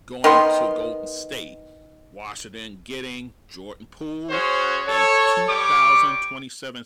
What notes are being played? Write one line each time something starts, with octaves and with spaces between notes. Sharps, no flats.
D#3 B3 C6
C#4 F#4 G#4 C5 C#5
A4 C#5
G3 C#5 D6